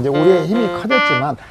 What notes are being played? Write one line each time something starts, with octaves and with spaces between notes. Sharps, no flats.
F3
F3
D4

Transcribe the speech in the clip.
이제 우리의 힘이 커졌지만